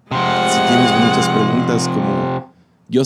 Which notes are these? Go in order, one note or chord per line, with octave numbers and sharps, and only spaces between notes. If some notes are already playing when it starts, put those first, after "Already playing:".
C3 F3 G#3 F#5